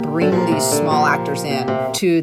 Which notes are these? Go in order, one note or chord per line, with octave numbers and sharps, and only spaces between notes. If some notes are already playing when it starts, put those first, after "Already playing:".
Already playing: A#2 A#3 G4 A#4
D3
A#2 F3 A#3 G4 A#4
C3
D3
A#2 F3 A#3 G4 A#4
A#2 A#3 G4 A#4
C3